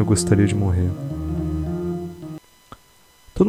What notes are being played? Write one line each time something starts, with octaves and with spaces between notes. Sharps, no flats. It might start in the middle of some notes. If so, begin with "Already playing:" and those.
Already playing: F2 F3
C#3
A#2
C#3
D#3
C#3
D#2 D#3
F3
D#2 D#3
F2 F3
D#3